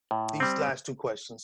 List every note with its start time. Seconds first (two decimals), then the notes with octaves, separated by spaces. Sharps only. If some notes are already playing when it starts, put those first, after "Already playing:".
0.11 A2
0.40 G3 C4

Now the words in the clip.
These last two questions.